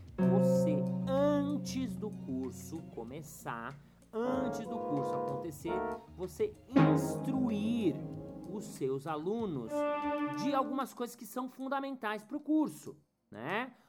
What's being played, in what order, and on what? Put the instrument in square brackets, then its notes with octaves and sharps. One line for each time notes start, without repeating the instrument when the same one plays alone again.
[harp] C3 F#3
[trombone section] G#2 D#3 A3 A#3 C#4
G#2 A#3 F4 B4
A3 A#3 D#4 F#4 A4 A#4
[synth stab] D#3 E3 F#3 G#3 C4 C#4
[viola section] D4